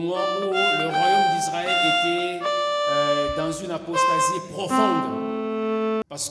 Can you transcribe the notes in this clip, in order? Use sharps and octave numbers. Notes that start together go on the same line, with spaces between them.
D5
F5
G5
F5
D5
C5
C4
A3